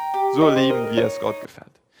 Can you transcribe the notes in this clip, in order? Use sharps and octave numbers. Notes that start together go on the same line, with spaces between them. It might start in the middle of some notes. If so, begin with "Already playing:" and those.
Already playing: G5 A#5
G4
G4 D#5
C5
A#4 D#5
A#4
D#4 C#5
D#4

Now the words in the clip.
so lieben, wie es Gott gefällt.